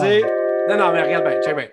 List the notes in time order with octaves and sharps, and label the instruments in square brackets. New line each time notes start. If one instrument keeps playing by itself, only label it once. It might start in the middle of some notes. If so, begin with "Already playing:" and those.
[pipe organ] F4 G4 C5 D5 D#5 F#5